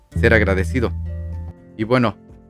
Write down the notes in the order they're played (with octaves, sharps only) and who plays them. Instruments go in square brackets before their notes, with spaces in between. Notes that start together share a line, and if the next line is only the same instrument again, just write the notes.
[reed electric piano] E2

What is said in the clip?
ser agradecido. Y bueno,